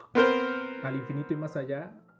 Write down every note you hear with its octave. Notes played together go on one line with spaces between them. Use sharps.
B3 C4 A#4 C5